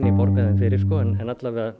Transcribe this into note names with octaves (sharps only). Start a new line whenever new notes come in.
G2